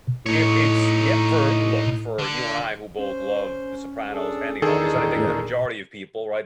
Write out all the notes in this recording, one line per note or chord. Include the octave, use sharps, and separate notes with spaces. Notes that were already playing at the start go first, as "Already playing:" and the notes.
A2 D#4 C#5
D3
C#4 C5
D4 G#4 A4
E2 D#3 D4 D#4 G#4 A4
A#2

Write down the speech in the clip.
It, it's yeah for look for you and I who both love The Sopranos and The Office, and I think Yeah. the majority of people, right?